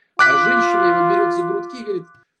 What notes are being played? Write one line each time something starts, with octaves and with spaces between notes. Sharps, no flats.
F4 D6 F#6 B6